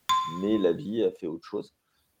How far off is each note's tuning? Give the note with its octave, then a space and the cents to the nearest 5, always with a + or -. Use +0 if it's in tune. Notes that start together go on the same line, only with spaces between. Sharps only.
C6 -15